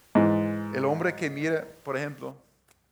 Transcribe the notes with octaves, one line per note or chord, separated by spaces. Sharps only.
G#2 E3